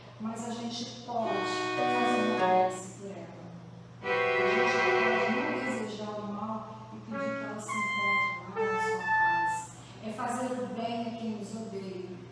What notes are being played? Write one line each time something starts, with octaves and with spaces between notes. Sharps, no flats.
D#4 F#4
B3 D5
F#3 G#4
F#4 G4 B4 C5 E5
C#4
C6
A4
A5